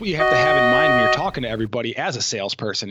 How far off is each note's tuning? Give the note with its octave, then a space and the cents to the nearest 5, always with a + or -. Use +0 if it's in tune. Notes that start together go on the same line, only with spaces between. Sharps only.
F#4 +10 D#5 +0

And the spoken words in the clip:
what you have to have in mind when you're talking to everybody as a salesperson.